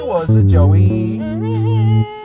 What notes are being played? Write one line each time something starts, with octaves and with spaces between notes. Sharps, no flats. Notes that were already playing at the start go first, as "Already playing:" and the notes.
A2
G2
F2
G2
A2